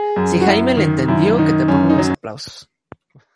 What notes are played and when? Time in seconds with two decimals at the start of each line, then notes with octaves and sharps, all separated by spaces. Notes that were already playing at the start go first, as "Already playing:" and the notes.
Already playing: G#4
0.16 F#2
0.41 F#4
0.48 F#2 E4
0.77 D#3
1.08 F#2 E4
1.38 D#3 D#4
1.68 F#2 C#4
1.90 D#4
1.98 F#3 C#4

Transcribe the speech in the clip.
Si Jaime le entendió, que te ponga unos aplausos.